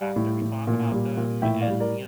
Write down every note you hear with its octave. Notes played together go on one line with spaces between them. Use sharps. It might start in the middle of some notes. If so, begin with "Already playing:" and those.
Already playing: G3 D5 F5
A2
A2
A#2
G3
A#2
A2 E5 G5
D5 F5
G3
A#4 D5